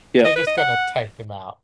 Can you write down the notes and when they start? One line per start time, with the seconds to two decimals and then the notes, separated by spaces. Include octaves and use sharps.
0.25 D#5
0.36 B4
0.47 D#5
0.58 F#5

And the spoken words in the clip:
They're just gonna take them out.